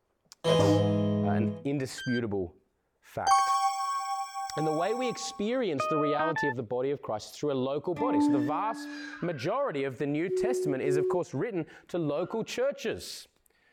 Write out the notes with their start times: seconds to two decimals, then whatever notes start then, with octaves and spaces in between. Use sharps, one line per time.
0.45 E3 G#3
0.59 G#2
1.98 G6
3.27 G5 C#6
5.80 D#5
6.19 D#4
6.36 A5
7.96 D4
10.28 F#4
10.84 F#4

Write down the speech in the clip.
That's uh, an indisputable fact. And the way we experience the reality of the body of Christ is through a local body. So the vast majority of the New Testament is, of course, written to local churches.